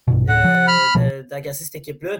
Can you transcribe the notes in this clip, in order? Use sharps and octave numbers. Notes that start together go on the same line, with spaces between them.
A#1 G2 B2
D1 A2 F#5
F3
B5 F6
B2 F3